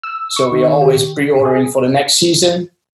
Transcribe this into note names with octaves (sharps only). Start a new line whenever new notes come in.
E6
C#6
D#3
G4
G#4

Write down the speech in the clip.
so we are always pre-ordering for the next season